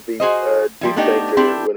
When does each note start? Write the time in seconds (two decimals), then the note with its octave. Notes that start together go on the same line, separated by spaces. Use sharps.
0.20 F#4 G#4 C5 D#5
0.81 F3 G3 E4
0.96 A3 B3 D4 D#4 G4
1.37 C4 D4 E4 G4 A4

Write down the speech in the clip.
be a deep thinker when